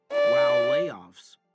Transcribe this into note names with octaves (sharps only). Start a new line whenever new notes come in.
D5